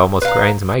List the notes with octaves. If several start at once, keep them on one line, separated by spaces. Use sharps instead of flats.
B4 F5 A#5